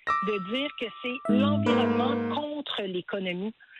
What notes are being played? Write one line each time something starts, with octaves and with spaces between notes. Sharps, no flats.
D6 E6 A#6
G#2 E5
G#2 A#3 B4